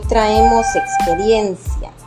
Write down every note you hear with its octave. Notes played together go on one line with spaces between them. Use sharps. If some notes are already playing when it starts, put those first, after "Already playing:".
G5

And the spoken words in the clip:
traemos experiencia.